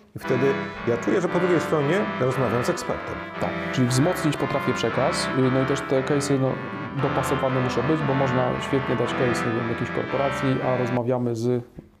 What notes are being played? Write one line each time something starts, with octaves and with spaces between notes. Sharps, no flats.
G2 E3 G3 B4
A2 E3 G3
G2 D3 F3 G4
G2 E3 G3 C4
F2 C3 G3 B3
G2 E4
F3
F2 E3 G3 E4
D2 C3 E3 G4
G2 F3 F4
D2 C3 E3 G3 E4
D2 C3 F3 E4
F2 C3 G3
A2 G3
E2 D3 F3 C4
E2 C3 G3 B3
F2 D3 F3 A3
E2 B2 G3
F2 C3 E3 G3 B3
F2 E3 G3 E4
D2 D3 G3 G4
G2 E3 G3